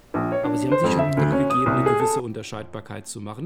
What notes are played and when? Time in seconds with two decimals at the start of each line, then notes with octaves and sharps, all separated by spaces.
0.14 A#1
0.32 C#5
0.44 D4
0.72 C5
0.84 F2
0.99 E5
1.17 D2
1.32 C#4
1.50 D#6
1.66 C2
1.86 G#4
2.00 A4